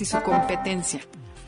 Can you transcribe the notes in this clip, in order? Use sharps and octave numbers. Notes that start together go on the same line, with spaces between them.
A3 D4
G3 C4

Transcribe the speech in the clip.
y su competencia.